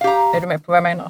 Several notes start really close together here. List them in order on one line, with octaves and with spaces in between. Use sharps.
F5 G4 A#5